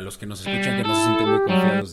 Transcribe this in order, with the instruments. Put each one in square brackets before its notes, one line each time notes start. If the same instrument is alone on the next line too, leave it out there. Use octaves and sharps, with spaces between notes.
[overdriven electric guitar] G3
[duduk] E4 [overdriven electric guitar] A4
[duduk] G4
[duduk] F#3 [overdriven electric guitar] G3